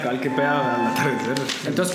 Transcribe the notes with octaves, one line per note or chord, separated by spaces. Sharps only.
C4 A5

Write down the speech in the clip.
cabal que pega al atardecer. Entonces,